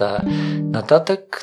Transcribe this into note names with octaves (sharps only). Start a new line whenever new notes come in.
D#3 F#3 G3 D4